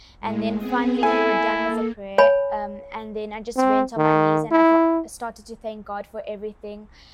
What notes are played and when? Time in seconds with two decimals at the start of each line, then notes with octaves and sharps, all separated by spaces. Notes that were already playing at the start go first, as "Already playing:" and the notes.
0.21 A2 G#3
0.59 B3 C4 G#4
1.03 E4 A4 G#5
1.39 A#3
2.18 C#5 G#5 B5
3.57 C4
3.97 D#3
4.51 E4